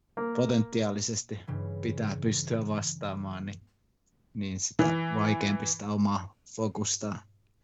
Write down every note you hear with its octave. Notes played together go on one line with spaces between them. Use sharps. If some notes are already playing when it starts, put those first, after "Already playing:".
A#3
G2 C#3 E3
E3